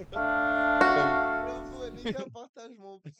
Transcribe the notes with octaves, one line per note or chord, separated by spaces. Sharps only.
A3 D4 F5
F#4